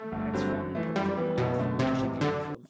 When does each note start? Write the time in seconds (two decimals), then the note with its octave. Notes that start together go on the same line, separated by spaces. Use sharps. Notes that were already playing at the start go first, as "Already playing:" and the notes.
Already playing: A3
0.12 G1
0.33 G2 D3 F#3 C4
0.54 F#2
0.75 E3 A3
0.96 F#2 G3
1.17 E3 B3
1.37 F#1 B2
1.58 F#2 D3 A3
1.79 A1 C3
2.00 A2 E3
2.21 F#2 D3